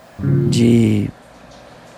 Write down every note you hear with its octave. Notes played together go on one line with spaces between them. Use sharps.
G2 A#2 C#3 F3